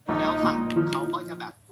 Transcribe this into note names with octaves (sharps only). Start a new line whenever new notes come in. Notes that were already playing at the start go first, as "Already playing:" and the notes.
A#1 D#4
A#2
F3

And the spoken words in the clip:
แล้วฝั่งนู้นเขาก็จะแบบ